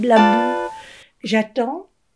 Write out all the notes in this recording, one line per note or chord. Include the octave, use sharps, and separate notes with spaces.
F4 B4 D5 A5